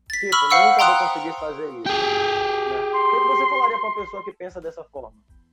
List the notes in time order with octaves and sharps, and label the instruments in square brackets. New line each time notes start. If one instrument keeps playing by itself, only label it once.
[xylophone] A6 B6
B5 C#6 E6 F6 F#7
C5 F5 F#5 C#6 E6
G5 A#5 C6 D#6 F#6
[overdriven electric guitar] G4 G#4
[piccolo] C6